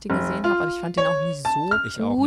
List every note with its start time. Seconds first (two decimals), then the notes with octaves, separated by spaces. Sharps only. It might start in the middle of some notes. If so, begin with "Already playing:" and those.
0.10 F1
0.44 F4
0.97 C#5
1.45 A5
1.71 F6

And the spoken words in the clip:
den gesehen habe, aber ich fand den auch nie so Ich gut, auch